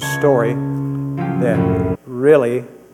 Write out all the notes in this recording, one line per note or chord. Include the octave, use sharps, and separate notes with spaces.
C#2 C#5 A5 G#6
F3 F#3 C#4 F4 G4
C2 F#2 A2